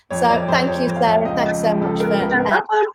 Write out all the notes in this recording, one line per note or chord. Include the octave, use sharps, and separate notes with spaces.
F2 C#5
F2 D5
F2 C5
F2 C#5
F2
F5
F2
C#2 D#5
F3
F3
C#2 A4
C#2 A#4
C#2 B4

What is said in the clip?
So thank you, Sarah. Thanks so much for uh,